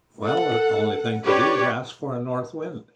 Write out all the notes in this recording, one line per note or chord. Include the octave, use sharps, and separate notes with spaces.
A4 F#5
G4 B4 C#5 D5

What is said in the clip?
well, the only thing to do is ask for a north wind.